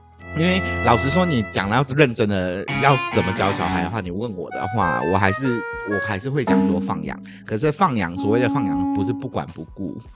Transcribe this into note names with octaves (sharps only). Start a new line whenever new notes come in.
F2 E5
C#3
F4
A#2
G2 D3
F#2
F#5
C5
A5
D#5
A#4
C#5
G3 C4 C#4 A#4
C#4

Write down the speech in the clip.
因为老实说，你讲了要是认真的要怎么教小孩的话，你问我的话，我还是我还是会讲说放养。可是放养所谓的放养，不是不管不顾，